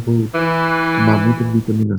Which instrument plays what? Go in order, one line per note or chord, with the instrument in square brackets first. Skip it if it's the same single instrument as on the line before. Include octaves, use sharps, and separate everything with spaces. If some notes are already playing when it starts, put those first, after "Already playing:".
[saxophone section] E3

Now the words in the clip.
vou tomar muita vitamina